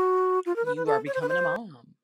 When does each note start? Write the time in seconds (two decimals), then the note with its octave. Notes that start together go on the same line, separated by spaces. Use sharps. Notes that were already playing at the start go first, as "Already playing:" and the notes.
Already playing: F#4
0.46 F4
0.56 A#4
0.66 B4
0.76 B4
0.86 A4
1.07 C#5
1.14 C5
1.22 B4
1.29 C5